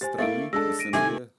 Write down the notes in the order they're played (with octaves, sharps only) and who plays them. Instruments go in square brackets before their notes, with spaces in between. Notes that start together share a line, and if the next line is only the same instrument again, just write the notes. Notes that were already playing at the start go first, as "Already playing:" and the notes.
[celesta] G4 C5 G#5 [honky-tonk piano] A6
[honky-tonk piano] A3 A#3 E4 [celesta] A6 D7
[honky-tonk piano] G#3 D4 A4 [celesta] E6 A#6
[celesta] A#6 D7 D#7
[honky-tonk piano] C3 D#3 A3 [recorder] G#5 [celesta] D6